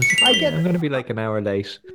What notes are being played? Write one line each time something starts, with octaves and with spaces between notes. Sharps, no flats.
C#7
B6
F7
G7
B6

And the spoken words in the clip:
It's like, I oh, yeah, get- I'm going to be like an hour late.